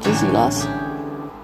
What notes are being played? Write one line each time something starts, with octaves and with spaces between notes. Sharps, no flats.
A2 D3 E3 F#3 G3 C#4
G4 G#4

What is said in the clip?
der Silas.